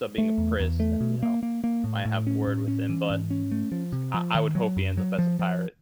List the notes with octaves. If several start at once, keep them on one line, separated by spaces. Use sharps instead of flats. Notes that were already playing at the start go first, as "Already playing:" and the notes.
A3
E2
E2
A3
B2
A#3
A#3
A#3
A2
A2
C#4
A2
C#4
E3
G#2
C#4
A3
F3
C3
F3
D#3
F#3
F#2
F#3
F3
F3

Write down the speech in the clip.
up being a Pris, then you know, might have a word with him. But I, I would hope he ends up as a pirate.